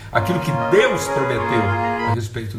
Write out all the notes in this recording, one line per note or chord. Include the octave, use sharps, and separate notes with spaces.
A#3 C#4 F4
A#3 C#4 F4
D#5
C#4 G#4 C#5
B4
C#4 G#4 A#4
B4
A#3 F4 G#4 C#5
F5
A#3 F4 G#4 F5
A#5
A#3 B5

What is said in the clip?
aquilo que Deus prometeu a respeito